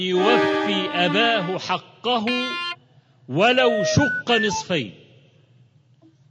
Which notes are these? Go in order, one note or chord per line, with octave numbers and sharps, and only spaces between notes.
D4 D#4 G4 G#5
D4
F4
D#5
F#6
A6
A5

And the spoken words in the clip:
يوفي أباه حقه ولو شق نصفين.